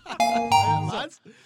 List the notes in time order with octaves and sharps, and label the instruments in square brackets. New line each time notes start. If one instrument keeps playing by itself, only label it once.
[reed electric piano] A#3 [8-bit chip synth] F5 G#5
[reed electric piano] A#3
[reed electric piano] G#2 [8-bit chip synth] G5 A#5
[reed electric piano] D#3